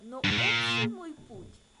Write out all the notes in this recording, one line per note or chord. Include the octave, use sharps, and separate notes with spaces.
G2
G#2
A#2